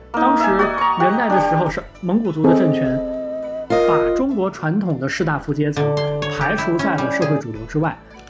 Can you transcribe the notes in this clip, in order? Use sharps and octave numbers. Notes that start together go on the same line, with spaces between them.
A#3 D#4
E5 G#5
F#4 D5 D#5
A#5 C#6
G4 F#5
D4 G4
C4 G#4 A4 D#5
F4 A#4 D#5
D3
C6
C#5
G4
E4
C#4
G3
G#4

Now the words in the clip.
当时元代的时候是蒙古族的政权，把中国传统的士大夫阶层排除在了社会主流之外，